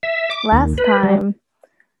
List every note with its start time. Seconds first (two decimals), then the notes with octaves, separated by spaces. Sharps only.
0.03 E5
0.30 D6
0.52 D#2
0.78 B4
1.03 G3